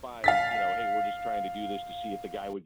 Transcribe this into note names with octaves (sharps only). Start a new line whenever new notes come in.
F5 A6 B6